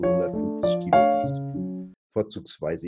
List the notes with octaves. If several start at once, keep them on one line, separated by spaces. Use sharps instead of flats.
F3 C#5
A3 D4
F3 D5
A3 D4 C#5 F5
C#3
F#3 C#4